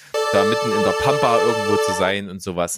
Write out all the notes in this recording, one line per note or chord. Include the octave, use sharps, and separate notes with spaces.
A4 D5 A5